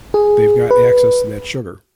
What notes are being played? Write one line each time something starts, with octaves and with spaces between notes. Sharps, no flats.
G#4
B4